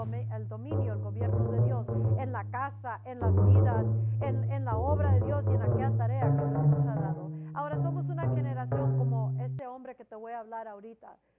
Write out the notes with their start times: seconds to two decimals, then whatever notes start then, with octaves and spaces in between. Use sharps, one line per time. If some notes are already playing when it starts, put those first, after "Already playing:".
Already playing: A2
0.71 G#2
1.21 G#2
1.33 A2
1.46 A2
1.58 A#2
1.88 A2
2.04 G#2
3.21 F#2
3.37 G2
3.55 G#2
3.72 A2
4.21 A2
4.72 F2
4.88 F#2
5.04 G2
5.21 G#2
5.47 G#2
5.64 A#2
5.72 A2
6.22 C#3
6.38 C#3
6.55 D3
6.72 C#3
6.97 D#3
7.73 C#3
8.23 B2
8.72 C3